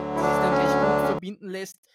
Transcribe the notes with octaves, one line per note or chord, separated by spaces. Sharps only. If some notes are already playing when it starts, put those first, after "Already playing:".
Already playing: D2 D3 F#3
E4
D4
C#4
D4
C#4